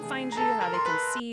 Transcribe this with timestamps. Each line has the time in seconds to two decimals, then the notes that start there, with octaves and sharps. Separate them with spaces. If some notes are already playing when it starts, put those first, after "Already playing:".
Already playing: C3 E3 A3 D4 G#4
0.32 A#5
0.37 A4 A5
0.61 A#4 A#5
0.74 C6
0.86 B4 B5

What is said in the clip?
find you, how they can see